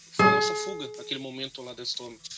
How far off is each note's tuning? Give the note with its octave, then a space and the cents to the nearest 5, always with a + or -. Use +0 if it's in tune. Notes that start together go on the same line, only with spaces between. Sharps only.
G#4 +35